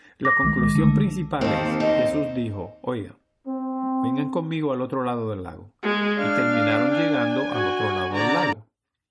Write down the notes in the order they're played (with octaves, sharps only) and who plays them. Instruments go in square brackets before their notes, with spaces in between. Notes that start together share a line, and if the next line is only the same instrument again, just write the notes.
[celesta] D6 A#6
[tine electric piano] C2 D#3 G#3
[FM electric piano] D3 A3
[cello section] D#2 [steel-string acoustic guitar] C4 A4
[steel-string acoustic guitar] C4 D#4
[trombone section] C4
[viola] G#3
[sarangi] D4 [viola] F5
[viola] G#5
[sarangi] F#4
[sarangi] D3 [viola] D5 A#5